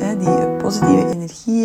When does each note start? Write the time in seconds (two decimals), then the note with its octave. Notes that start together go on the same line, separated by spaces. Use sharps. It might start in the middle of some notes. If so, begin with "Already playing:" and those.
Already playing: E3 B3
0.26 E3 B3 F#4
0.82 E3 B3 F#4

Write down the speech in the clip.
hè, die positieve energie